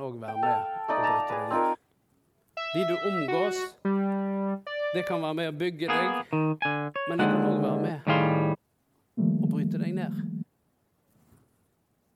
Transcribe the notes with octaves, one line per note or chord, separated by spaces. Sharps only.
G5
A4 F5
A3 D#4 D5 D#6
F5 A5 A#5 D6
G#4 B4
C4 D#4 F4 A#4
E5
F#4
G3
D5
A#3 B3 G#4
D#3
D3 G#5
C#5
D#2 D3 D#3 G#3 F#5
A2 D#3 G3 G#4 F5 C6
D#3 F3 G3 A3 A#3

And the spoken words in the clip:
òg være med å bryte deg ned. De du omgås, det kan være med å bygge deg, men det kan òg være med å bryte deg ned.